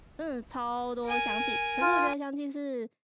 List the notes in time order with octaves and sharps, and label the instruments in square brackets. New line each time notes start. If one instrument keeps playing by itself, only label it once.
[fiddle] A#4 G#5
[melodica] F4